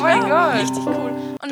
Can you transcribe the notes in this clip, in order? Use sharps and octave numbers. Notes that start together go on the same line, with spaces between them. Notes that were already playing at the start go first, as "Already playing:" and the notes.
Already playing: C3
G3
C3
D4